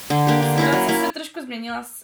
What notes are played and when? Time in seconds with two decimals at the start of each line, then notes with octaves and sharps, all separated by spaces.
0.10 D3
0.27 A#3 D4 G4
0.42 D3
0.58 A#3 C#4 E4
0.73 F#3
0.88 A#3 E4